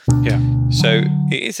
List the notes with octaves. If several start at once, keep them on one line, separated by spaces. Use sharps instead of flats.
D2 B2 D4
D3 F#3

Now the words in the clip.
Yeah. So it is.